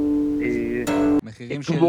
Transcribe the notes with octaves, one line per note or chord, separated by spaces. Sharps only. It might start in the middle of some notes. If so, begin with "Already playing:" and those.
Already playing: G2 D3
G2 D3 F#3 E5